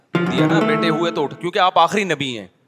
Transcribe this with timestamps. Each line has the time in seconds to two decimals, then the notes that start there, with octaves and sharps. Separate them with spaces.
0.15 F3
0.26 F#2
0.38 D#3
0.50 E3
0.61 A3